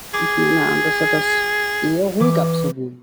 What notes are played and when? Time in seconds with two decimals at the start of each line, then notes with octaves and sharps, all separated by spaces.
0.14 G#4 D6
2.20 E3 D6